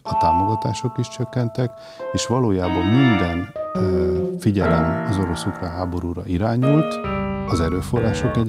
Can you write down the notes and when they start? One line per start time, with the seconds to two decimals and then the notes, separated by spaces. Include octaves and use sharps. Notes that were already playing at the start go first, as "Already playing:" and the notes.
0.06 A3
1.99 C5
2.63 D#4 E4 F#5 A#5
2.95 D5 F5
3.56 D#5
3.75 F#3
4.15 F3
4.61 A1 A#3 E5
6.62 A#3 G#4 D5 D#5 D#6
7.04 F#1 C2 G3 E6 D7 F7
7.48 A#4 C#6 E6
7.96 D#2 B4
8.21 A4 D#5 C#6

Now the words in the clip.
a támogatások is csökkentek, és valójában minden figyelem az orosz-ukrán háborúra irányult, az erőforrások egy